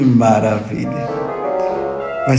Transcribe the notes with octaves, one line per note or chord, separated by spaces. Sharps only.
A#3 D5
D#3 E3 A3 C4
B3 C4 D#4 F4 G#4
F#3 G3
C#2
E5 F5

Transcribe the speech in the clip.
maravilha! Vai